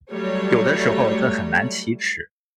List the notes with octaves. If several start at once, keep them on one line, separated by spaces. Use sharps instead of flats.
F#3 G3 A3 C#5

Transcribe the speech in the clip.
有的时候这很难启齿，